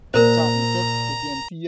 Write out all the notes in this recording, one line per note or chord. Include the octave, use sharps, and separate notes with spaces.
A#2 A#4 C5 A#5